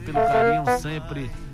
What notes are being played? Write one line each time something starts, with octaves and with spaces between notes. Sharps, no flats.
A3 F5
A3
A#3
B3